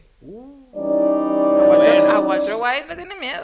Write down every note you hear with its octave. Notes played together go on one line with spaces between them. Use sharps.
E3 G3 C#4 D#4 D5